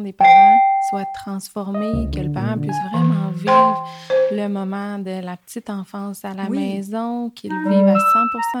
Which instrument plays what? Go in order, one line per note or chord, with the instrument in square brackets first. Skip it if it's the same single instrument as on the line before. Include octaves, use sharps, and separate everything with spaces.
[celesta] G5 C7
[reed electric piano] D#5
C#2
D3
A#2
D3
G#5
[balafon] E3
C5 G5 C6
C5
[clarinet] D#4
G3
E6
A#5